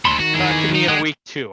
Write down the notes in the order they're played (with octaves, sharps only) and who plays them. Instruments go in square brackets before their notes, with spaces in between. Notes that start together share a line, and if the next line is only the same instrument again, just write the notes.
[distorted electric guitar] D2 A4 [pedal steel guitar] B5 C6
[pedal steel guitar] D#3 [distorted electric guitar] F#4
[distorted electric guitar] E3 G#4
D#4
[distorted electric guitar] G#3 [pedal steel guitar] G4 D#5 F#5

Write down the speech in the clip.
Yeah. Talk to me in week two.